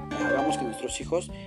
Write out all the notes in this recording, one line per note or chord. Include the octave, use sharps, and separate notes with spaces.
D4
C5
C#5
G5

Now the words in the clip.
hagamos que nuestros hijos